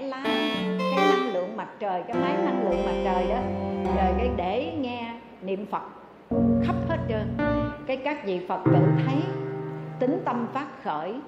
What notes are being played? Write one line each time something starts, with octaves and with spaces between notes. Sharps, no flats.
A3 B3 D4
F#3 A4
C5
G4 G#4
F3 G3 E4
G1 C4
F#2 F3
C#2 F#3 B3
G2
B1 F2 C#3 A#3 C#5
A#1 A2 C#3 D4
C3 D#3